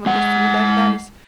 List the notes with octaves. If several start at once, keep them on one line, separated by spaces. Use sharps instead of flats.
G#3 F#5